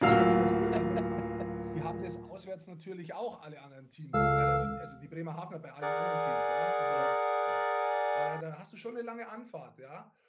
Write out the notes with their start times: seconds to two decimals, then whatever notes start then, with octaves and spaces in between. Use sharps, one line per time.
0.01 D1 A#2 F#3 F5 E6
4.14 C#2 A4 F5 E6
5.82 G#4 A#4 D5 F#5